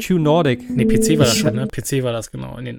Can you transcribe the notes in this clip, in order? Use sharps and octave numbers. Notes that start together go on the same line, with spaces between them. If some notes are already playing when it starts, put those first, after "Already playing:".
B3
B3
A3
G#3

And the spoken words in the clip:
THQ Nordic. Nee, PC war das Ich schon, ne? PC war das genau.